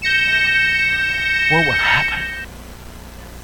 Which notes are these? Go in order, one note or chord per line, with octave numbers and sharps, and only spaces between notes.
G6 A#6 C#7 E7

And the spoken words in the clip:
What would happen?